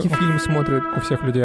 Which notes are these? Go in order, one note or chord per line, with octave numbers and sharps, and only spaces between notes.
E4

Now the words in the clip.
всех- фильмы смотрит. У всех людей